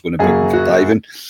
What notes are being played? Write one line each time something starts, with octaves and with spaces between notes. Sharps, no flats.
F#2 C#3 F#3 A#3 G#4
F#4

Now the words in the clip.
going to book him for diving.